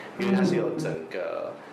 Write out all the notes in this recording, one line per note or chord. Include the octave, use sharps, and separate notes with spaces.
G3
F#3
D#3 F3
D#3